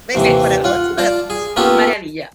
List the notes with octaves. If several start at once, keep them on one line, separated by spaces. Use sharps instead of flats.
D#2 C3 E3
F4 F#5
F4 D5 A5
G#4
A#3 B3 C#4 F4 G4 A4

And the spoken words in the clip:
Besos para todas y para todos. Maravilla.